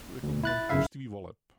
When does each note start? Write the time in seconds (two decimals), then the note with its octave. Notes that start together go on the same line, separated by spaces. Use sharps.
0.23 D2
0.43 E4 F#6 A6
0.69 G1 F#2 C#3 E4 E5 F5